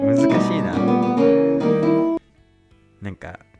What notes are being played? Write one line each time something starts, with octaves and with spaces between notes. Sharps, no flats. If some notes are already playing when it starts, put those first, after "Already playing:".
Already playing: C#4
E4
B2 G3 B3 D#4
A#2 G3 B3 C#4
B3
B3
C#3 E3 A#3 C#4
D#3 G3 A#3 D#4
E4